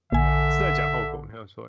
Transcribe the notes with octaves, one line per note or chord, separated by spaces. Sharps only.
A#1 D3 E5 G#5